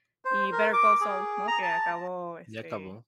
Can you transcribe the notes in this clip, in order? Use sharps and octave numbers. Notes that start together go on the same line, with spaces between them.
C5
A#4
D6
G#4
A#5
A5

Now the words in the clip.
y Better Call Saul, ¿no? Que acabó, este, ya acabó.